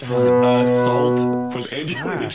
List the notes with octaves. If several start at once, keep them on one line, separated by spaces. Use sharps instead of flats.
B2 B4